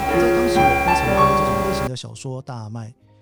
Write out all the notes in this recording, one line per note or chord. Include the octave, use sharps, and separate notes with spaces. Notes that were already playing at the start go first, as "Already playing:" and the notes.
Already playing: C#2 G5
C#3
F3
C#2 G5
A5
C#3 G3
C#6